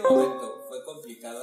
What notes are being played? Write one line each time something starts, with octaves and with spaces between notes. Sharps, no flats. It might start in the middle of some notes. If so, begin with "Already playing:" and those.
C5
C4
G4
C#5